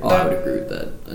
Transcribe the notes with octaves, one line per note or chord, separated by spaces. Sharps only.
F#3